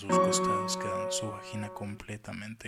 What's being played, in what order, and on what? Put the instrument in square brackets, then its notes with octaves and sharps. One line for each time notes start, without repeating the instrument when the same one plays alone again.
[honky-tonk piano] F#3 C#6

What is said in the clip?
sus costados, quedando su vagina completamente